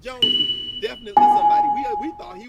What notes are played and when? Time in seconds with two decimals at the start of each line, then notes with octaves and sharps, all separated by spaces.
0.22 F#7
1.17 G#5